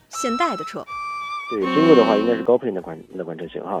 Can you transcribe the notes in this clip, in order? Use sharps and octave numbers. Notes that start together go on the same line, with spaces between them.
E6
D6
F#3 C4 C#6